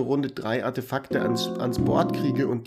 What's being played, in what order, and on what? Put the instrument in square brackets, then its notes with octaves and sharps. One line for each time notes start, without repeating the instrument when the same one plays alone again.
[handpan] F3 A3 C4 F#4 C5
B2 G3 G#3 C#4 D#4 F4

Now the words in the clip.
Runde drei Artefakte ans, ans Board kriege und